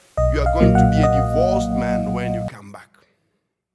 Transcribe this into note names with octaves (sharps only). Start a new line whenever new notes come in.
B1 D#5
F5
A#2 F#3 A#3
F#5
D#5